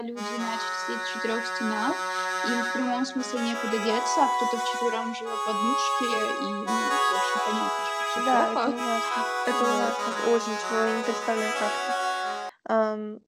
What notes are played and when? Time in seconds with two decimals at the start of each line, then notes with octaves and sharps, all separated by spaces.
0.16 G#3
0.39 F#3
3.18 G#3
3.35 C#4
3.53 B3 E4
3.70 E4 G#4
3.87 F#4 B4
5.26 G#4 C#5
6.66 F#4 B4
6.90 G#4 C#5
7.13 F#4 B4
7.36 E4 G#4
8.75 E4 G#4
9.10 F#4 B4
9.45 G#4 C#5
9.62 C#4
9.80 B3
9.98 G#3
10.10 F#3
10.15 G#3
10.38 G#3
10.62 F#3
10.85 B3
11.02 G#3
11.19 B3
11.36 B3 E4
11.54 C#4 F#4
11.89 C#4 F#4
12.24 G#3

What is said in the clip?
люди начали сидеть в четырех стенах, им в прямом смысле некуда деться, а кто-то вчетвером живет в однушке, и, ну, в общем, понятно, что все Да, плохо. это ужасно. Это Вот. ужасно. Это очень тяжело. Я не представляю, как это. Ам,